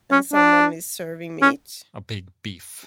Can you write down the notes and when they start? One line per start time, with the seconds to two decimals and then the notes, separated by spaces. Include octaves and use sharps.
0.11 C#4
0.33 D4
1.42 C#4